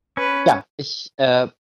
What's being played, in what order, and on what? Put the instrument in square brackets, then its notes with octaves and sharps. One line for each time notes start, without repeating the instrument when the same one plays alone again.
[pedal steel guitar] C#4 [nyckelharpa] B4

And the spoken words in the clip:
ja, ich äh,